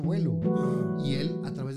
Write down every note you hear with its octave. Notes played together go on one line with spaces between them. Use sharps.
E3
F#3 G3 A3 F#4 B4